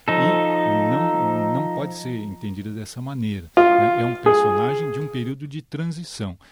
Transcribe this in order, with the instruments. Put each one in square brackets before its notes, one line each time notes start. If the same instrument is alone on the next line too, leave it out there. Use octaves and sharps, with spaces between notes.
[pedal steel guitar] F3 D#4 A4
[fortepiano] F4
G#4